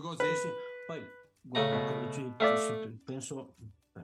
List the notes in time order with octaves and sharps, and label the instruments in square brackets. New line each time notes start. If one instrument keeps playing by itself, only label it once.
[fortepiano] B4
[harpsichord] C#3 A3 A#5
[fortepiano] B2
[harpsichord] A3 [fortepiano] D5 E5 F5